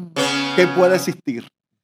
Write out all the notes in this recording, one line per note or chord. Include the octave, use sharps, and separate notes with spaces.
C#3 B3 C#4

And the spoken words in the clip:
que puede existir.